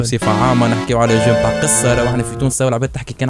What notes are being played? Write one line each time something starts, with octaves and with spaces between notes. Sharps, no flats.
F#3 C#4 E4
E2 D3 A3 D4 C5 F#5 A5
A#2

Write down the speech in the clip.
بصفة عامة نحكيو على jeu نتاع قصة راهو إحنا في تونس تو العباد تحكي كان